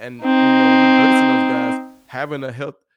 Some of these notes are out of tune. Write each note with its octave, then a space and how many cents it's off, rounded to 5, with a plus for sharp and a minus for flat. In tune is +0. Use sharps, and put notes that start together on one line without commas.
C4 +0 D#4 +0